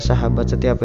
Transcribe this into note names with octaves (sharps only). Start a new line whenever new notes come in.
B1